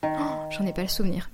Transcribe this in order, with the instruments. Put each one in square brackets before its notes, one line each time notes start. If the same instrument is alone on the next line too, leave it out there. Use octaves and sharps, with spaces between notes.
[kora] D#3